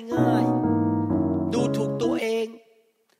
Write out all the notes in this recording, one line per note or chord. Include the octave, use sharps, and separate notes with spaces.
E4
B2 A#3 C#4 D#4
G#2 E3 A#3
F#2 D#3 A#3 E4
C#3 G#3 C#4
B3 E4